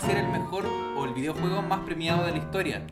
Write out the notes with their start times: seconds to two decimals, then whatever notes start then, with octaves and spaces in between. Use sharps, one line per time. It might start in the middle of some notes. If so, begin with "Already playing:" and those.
0.02 D#2 A#2 C#3 F#3 A3 A#5
0.61 A#3 F#4 A#4
1.35 E3 G4
2.07 A#2 D#3 F3
2.31 D#2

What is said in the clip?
ser el mejor o el videojuego más premiado de la historia.